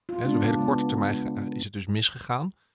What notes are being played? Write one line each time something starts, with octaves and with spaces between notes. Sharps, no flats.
F4
C#3 G#3 B3 D4
C#3 G#3 B3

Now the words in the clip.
Hè, dus op hele korte termijn is het dus misgegaan.